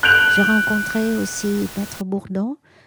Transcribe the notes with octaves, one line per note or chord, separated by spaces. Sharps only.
F#6 G6 D7 F7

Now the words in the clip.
rencontré aussi Maître Bourdon